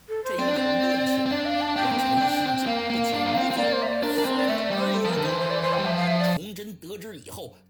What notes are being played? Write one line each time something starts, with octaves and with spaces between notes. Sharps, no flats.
A4
C5
C4 D5
D4
C4
C4
D4 D5
F5
A5
D4 G5
C4
A#3
C4
C4
D4
C4
A#3 F5
A#3
D4
A#3
C4
C4
A#3 D5
C5
E5
D5
D4 A#4
D4 A#4
C4 C5
D5
A3 E5
D5
G3
C5
A4
F3
E3 A#4
D3
E3 C5
C5
D5
C5
G5
G3
F3 E5
F5
E5
D5